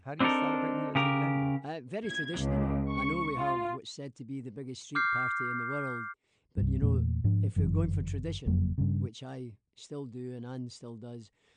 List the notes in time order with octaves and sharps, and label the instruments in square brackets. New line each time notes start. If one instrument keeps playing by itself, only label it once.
[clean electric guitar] C4 D4 D#4 F4 A4 A#4
C#3 G4 A#4
[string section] G#6
C#2
C#6
F4
[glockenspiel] D6 F6 G6 C7
[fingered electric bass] C2 G2
E2 A#2 A3
G#2 F3 D4
G1 F#2 E3
F#1 F2 F#3 A#3
G2 C#3